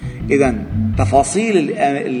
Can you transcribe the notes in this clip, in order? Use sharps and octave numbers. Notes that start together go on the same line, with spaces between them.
B2
A2
D#2
G2 A3
G2
G2